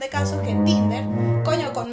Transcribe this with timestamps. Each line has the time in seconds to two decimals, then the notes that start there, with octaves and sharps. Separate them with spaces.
0.13 G2
0.45 G#2
1.06 A#2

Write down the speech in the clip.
de casos que en Tinder, coño, con,